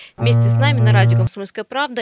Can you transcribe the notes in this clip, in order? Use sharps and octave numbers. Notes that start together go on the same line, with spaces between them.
A#2
A#2